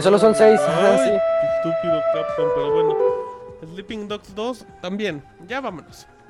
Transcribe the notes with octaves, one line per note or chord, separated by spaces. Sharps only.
E5
E5
F#5
D5
E5
D5
B4
A4
G4
B4